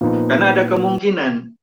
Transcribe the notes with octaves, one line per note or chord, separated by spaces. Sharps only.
A#2 F3 B3 D#4